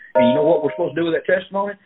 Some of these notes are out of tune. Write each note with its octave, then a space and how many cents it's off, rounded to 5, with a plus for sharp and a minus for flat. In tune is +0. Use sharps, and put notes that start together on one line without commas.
C5 +0 D#5 +0 A#5 -10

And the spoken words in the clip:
And you know what we're supposed to do with that testimony?